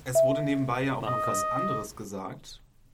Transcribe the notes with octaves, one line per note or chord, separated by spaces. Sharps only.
E5
D#5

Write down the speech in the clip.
Es wurde nebenbei ja auch noch was anderes gesagt.